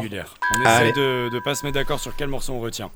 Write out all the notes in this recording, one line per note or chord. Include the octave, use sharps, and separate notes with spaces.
B5 G6 G#6